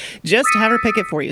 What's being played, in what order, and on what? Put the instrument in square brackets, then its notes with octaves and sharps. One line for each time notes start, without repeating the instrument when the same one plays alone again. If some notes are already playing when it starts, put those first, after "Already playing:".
[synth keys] D#6 E6 A6 B6 C#7 D#7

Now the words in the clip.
just have her pick it for you.